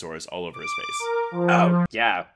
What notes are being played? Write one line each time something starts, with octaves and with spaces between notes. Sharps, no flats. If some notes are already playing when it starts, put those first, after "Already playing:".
D6
A#4
F3